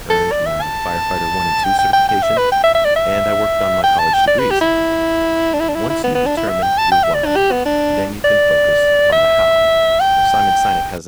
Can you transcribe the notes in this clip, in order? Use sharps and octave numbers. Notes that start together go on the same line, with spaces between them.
A4
D5
E5
A5
G5
G5
G5
G5
E5
B4
G5
E5
E5
D5
E5
G5
A5
G5
D5
B4
G4
E4
D4
E4
D4
E4
E4
B3
B3
D4
E4
E5
G5
A5
G5
E5
D5
D4
G4
B3
D4
D5
E5
G5